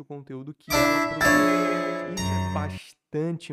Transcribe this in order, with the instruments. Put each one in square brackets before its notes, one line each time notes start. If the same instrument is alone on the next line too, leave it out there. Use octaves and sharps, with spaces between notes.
[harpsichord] D4 E4 D6 [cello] E5
[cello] F3 G#4 [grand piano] D4 A6 [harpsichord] E4 C#5
[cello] F#2 [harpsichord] A#5